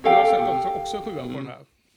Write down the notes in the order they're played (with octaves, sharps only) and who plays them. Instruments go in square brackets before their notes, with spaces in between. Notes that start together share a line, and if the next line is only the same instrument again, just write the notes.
[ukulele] G4 A4 F5 G5